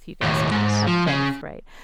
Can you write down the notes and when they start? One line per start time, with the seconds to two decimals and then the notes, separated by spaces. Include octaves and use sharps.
0.23 D#2 A2
0.51 G#2
0.87 F3
1.07 C#3